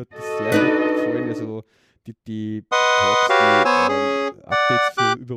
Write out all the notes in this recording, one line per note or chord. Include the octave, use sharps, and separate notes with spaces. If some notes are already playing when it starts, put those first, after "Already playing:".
F#4 A4 D#5
D4 D#4 B4
B4 D#5 F#5 C6 D#6
F#4 G4 B4 C#5 F5
B3 C5 C#5 G#5 E6
C#4 G#4
D5 F#5
G4 D6 F#6